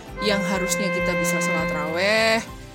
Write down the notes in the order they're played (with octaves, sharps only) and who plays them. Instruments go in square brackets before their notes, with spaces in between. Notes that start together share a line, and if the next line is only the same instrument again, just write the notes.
[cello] F3 C5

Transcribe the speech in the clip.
yang harusnya kita bisa sholat raweh